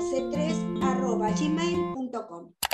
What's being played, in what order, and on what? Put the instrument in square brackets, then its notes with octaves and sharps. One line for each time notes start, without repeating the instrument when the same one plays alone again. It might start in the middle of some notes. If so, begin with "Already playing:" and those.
Already playing: [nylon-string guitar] F4
[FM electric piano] A#3
[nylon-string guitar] F3
[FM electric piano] A3
A3
[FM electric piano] G3 [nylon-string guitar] F4
[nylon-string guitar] F3
F4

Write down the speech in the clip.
c3 gmail.com.